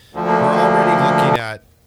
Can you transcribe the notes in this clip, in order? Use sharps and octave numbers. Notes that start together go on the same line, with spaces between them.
D2 D3 F3
A#3
A3
A#3